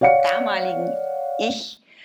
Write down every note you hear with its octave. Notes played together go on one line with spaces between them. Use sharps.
C#5 D5 F5 F#5 C#7